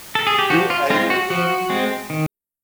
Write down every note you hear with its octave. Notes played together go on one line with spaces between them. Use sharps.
A4
G#4
G4
F3 F#4
F4
G#3 C4 F4
F#4
F3 F#4
G#3 C4
D#3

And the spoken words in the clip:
Du eier det evige liv.